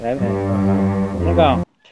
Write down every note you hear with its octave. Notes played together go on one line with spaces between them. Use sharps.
G2
F2